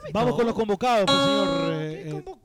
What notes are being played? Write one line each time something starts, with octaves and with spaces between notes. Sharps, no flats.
C#4